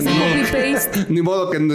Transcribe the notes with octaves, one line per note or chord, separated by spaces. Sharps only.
F3 A3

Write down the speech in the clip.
Ni modo, que, ni modo que,